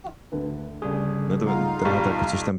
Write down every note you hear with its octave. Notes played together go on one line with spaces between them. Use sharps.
D2 D3 B4
G1 C#3 G3 G#4
D#4 F4 F5 F#5
B1 G3 C#6 F6 A6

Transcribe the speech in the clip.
No to trochę tak coś tam